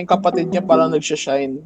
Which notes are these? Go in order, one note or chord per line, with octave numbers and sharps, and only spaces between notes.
G3
B3 F#4
G3
C4 E4 G4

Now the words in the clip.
yung kapatid niya parang nagsha-shine.